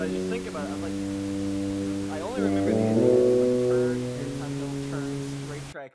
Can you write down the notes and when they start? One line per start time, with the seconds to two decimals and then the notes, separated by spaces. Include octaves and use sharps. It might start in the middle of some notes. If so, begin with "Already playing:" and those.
Already playing: F#2
0.57 G2
2.37 G2
2.67 A2
2.98 B2
4.16 C#3